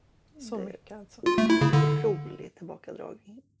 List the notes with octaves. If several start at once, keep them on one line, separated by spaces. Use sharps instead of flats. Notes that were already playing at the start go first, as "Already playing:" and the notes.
F4
A3
E4
C#3
D3